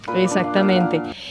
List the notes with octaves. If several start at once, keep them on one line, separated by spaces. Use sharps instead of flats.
A#2 B4
D5
D4
F5
A#2
F5
F#5
A#2 F5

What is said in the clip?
Exactamente.